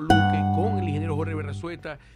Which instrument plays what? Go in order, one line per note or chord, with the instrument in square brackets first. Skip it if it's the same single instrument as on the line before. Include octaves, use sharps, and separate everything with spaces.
[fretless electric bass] G2 [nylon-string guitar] F#5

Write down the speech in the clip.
Luque, con el ingeniero Jorge Berresueta